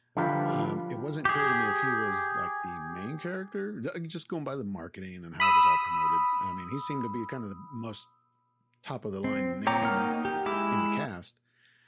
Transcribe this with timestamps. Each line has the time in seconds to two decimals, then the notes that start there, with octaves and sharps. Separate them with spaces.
0.17 D3 F3 G3 F4 B4
1.25 G4 G#4
5.40 B5 D#6 E6
9.24 C4
9.67 C#5 G5 A#5 D6
9.82 A#3 D#4 F#5 G5 F6
10.25 G4
10.46 G#3 E4 D6